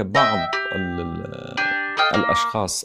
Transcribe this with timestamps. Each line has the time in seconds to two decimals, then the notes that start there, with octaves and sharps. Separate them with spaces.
0.15 D#5 E5 G5
0.53 G4
1.57 D4 G4 G#5
1.97 A4 D#5 F5 G5
2.14 A#3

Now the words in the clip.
بعض الأشخاص